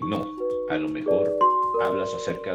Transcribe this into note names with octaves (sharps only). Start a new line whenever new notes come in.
D#4 C#6
F#4 B4
D#4
G#4 B4 D5
F#4 C6
A#4 D5